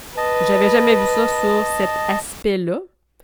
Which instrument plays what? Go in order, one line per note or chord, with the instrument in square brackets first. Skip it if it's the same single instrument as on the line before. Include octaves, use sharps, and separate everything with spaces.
[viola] B4 [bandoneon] D#5 A5